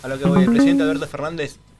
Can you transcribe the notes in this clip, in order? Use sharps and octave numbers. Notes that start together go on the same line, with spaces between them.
F3
F#3
A#3
C#4